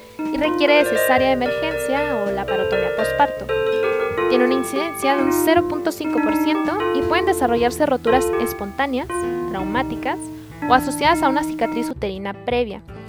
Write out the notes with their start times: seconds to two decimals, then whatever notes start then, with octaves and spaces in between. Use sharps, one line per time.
0.19 D#4
0.45 F4
0.68 A#4
0.77 C5
0.86 D5
0.95 C5 D#5
1.46 A#4 D5
1.71 A#4 D5
1.96 A#4 D5
2.48 A4 C5
2.73 A#4 D5
2.99 C5 D#5
3.49 A4 C5
3.66 A4 C5
3.83 G4 A#4
4.00 G4 A#4
4.18 F4 A4
4.34 G4
4.51 G4
4.76 G4
5.03 G4
5.10 F4
5.19 D#4
5.27 F4
6.04 D#4
6.18 D4
6.29 D#4
6.55 G4
6.80 F4 A4
8.07 F4 A4
8.33 G4
9.10 F4
9.59 D#4
10.62 D4
11.13 D#4
11.64 D#4